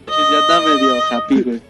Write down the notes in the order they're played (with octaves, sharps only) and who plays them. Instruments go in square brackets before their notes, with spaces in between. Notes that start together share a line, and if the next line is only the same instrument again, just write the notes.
[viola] D#5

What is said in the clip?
Chis, ya anda medio happy, güey.